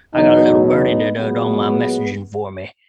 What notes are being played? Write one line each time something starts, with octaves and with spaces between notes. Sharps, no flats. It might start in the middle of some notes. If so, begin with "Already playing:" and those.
E2 B2 F#3 B3 D#4
B3 D#4
A#2 F#3 G#3 B3